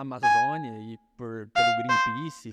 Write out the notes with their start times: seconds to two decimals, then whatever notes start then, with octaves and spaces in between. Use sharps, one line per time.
0.23 G#5
1.56 F5
1.89 C5